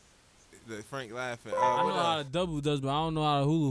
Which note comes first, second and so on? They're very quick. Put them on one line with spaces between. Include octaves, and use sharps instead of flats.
C5 B5 A5